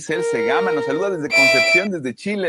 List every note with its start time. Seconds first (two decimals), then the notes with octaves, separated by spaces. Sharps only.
0.11 A#4
1.33 E5 D7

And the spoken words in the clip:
Cel Segama, nos saluda desde Concepción, desde Chile.